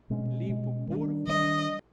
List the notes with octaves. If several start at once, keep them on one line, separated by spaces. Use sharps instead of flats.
B2 G#3 C#4
B2 G#3 C#4
D#3 G3 A#3 D4
D#3 G3 A#3 D4 D#5